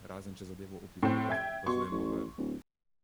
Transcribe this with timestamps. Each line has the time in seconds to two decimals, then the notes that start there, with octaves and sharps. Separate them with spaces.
1.03 A2 C4
1.29 E5 G5 G#6
1.66 B2 C6 C#6
1.91 A1
2.37 D1